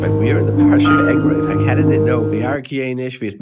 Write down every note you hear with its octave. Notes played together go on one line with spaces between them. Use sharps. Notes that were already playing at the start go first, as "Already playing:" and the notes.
Already playing: G#1 D#3
G#1
G2
D#3 D#6 F6
D#3
G#1
D#3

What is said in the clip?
Like we're in the parasha be'egrave. Like how did it know? Where